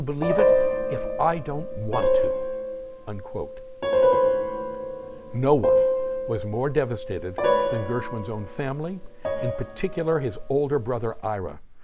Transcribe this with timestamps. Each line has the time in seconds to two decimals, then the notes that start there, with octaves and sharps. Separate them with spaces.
0.22 D5
0.30 D#5
0.38 C5 D5
1.93 C#5
2.02 C5
3.82 C#5
3.93 C5
4.02 B4
4.13 C5
5.63 C5
7.38 D5
7.44 B4 C#5
9.25 C#5 D#5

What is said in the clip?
believe it if I don't want to. Unquote. No one was more devastated than Gershwin's own family, in particular his older brother Ira,